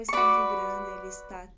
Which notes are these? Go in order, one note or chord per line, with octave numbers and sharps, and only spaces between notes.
C#6
F#4 B4 D5 D6